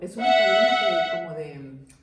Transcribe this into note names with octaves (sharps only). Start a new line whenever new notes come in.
E5 F#5